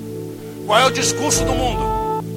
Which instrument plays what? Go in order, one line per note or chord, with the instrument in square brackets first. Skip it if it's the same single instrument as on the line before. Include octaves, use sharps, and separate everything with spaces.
[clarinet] A#4
[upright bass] F#1 B1 [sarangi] E3
[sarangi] A4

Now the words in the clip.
qual é o discurso do mundo?